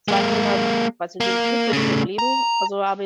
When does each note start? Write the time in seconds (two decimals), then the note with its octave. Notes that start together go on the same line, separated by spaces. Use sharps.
0.08 G#3 A#3
1.20 A#3
1.73 C#3 A3
2.19 A#5